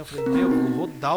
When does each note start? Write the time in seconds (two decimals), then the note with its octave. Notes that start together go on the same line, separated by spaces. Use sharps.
0.18 A#4
0.26 C4
0.35 B3
0.43 F#4
0.51 D#4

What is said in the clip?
Eu falei, meu, vou rodar